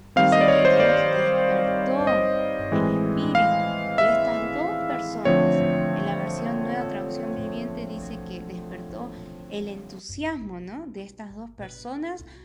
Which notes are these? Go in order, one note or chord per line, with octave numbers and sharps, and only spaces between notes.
D#3 G3 C4 F5
D#5
D5
C#5
C5
D5
D#5
A2 E3 G#3 C4
F5
E5
D3 F3 A3 C4 C#5